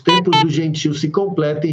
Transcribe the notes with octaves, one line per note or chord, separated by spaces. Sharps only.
B4
A4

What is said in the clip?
tempos do gentio se completem,